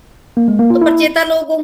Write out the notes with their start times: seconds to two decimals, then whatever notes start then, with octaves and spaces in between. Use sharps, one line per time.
0.37 A#3
0.48 G#3
0.59 A#3
0.70 F4
0.81 E4